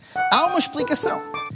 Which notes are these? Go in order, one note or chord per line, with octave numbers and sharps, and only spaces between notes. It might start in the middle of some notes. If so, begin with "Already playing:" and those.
F#5
D#6
G5
B4
A4
D6